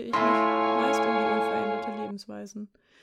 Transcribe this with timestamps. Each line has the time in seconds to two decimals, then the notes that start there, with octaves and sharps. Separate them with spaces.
0.13 A2 A3 F4 C#5 G#5 C6